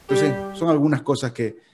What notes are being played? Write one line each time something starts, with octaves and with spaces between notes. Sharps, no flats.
G3 G4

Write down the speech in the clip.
Entonces, son algunas cosas que,